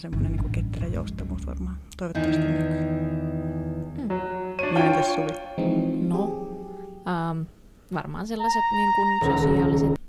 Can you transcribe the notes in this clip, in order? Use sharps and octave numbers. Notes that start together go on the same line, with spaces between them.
G1 G3
A1
G#1 F2
G#3
C#2
E2 D#3 E3
F#3
D4 C#5 D#7
F4 G5
E3 F3 G#3 C4 D#4
F#3 G4 G#4
A#5
D#1 C#2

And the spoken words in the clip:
semmoinen niin kuin ketterä joustavuus varmaan toivottavasti näkyy. Mm. No entäs Suvi? No, ähm, varmaan sellaiset niin kuin sosiaaliset